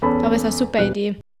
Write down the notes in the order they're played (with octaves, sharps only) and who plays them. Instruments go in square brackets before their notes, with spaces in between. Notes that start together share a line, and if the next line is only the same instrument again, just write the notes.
[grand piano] E2 C#4 A4 C#5 B5
E1 G3 F#6